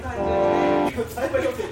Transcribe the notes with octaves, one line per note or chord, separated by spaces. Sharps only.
F2 D3 G3 D4 F4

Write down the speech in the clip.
単純にねいやサイバリョウってうん。